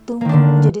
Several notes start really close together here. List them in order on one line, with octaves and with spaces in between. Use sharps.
A#3 D#3 D4 D3